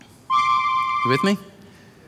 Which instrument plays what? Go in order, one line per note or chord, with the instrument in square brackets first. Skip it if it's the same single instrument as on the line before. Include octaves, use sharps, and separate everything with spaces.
[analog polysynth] C6 D6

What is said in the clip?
You with me?